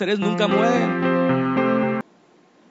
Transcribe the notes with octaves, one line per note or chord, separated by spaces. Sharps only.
F3
C4 G4 C5
F3
C4 G4 C5
C3
A3 C4 G4 C5
C3